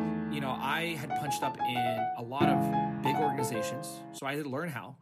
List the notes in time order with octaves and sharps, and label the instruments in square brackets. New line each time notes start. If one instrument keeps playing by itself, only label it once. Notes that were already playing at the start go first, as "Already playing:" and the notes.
Already playing: [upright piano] E2 D#3 A3
F#5
G#5
A5
G#5
F#5
E5
F#5
E2 C#3 E3 G#3 F#5
G#5
A5
F#5
G#5
A4
C5